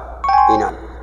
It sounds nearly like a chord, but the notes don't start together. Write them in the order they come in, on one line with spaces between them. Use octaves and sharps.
C#6 G5 G#5 C6